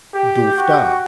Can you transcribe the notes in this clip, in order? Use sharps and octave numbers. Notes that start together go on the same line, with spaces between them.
G4
F#4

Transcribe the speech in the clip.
doof da.